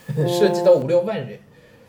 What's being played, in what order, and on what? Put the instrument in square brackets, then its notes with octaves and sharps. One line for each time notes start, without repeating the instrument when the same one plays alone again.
[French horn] F3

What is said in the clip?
涉及到五六万人，